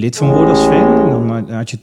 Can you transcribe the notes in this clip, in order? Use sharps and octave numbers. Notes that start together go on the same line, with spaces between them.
A1 A2 G#3